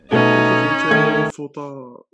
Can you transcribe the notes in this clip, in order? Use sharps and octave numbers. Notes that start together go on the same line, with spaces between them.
B2 A3 B3 C#4 D#4
D#3 A3 G#6